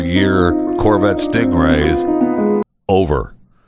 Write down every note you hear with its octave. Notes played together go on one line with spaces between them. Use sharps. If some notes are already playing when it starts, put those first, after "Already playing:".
Already playing: C4
D#4
F4
D#4
F4
D#4
D#4
D4
C4
C4
B3
F4
D#4
B3
G#3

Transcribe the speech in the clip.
year Corvette Stingrays over.